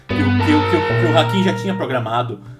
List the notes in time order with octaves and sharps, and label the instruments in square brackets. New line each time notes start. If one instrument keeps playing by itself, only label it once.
[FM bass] G2 [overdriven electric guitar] B3
[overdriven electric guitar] A#4 A5
[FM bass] A#2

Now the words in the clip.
Que o, que, que, o- que o Hakim já tinha programado